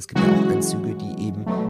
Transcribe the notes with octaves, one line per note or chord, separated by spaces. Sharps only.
C#3 E3 F#3 G#3 F#4
B2 F#3 A3